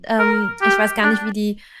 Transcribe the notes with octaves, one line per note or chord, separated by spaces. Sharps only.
A#4
G4
D4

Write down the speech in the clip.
Ähm, ich weiß gar nicht, wie die,